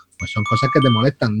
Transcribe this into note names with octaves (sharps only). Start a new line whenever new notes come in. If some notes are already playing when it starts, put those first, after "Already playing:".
C#7
D6
G7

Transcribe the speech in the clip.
Pues son cosas que te molestan.